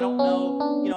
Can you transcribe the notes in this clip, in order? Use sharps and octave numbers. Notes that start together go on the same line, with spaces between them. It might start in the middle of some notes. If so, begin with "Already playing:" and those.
Already playing: B3
C#4
D4